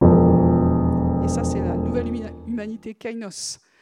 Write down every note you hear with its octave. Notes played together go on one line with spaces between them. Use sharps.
E1 F2